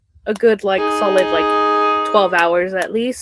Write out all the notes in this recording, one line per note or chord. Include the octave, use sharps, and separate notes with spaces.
D#4 G#4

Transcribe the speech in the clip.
a good like solid like twelve hours at least.